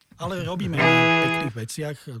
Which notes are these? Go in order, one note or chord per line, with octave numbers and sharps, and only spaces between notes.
E3 G#4